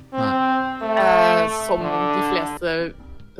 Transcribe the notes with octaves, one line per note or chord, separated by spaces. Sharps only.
C4
A3
D3